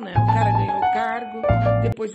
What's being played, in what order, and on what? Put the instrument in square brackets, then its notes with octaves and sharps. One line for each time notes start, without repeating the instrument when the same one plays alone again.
[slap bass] A1 A2 F3 B3 [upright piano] G#5
[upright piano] A5
G#5
A5
G#5
F#5
D5
[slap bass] A1 A2 F3 B3 [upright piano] F5
[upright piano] D5